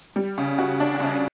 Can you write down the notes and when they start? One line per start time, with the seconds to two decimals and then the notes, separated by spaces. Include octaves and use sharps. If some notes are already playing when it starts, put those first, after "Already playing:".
0.16 G3
0.38 C#3
0.58 F#4
0.80 D4
1.00 C#3